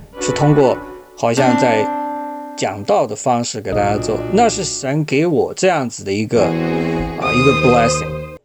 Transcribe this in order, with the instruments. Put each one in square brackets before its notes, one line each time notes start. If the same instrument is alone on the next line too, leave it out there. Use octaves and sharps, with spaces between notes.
[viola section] C#4 D4 F#4 A4 B4
[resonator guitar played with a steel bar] C4 D4
[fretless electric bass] B1 [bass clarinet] A#2 [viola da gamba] D4 F#4 [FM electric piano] D#5
[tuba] E2 [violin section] C4 F#4 G#4
[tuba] D#2 [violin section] C5 [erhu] D#6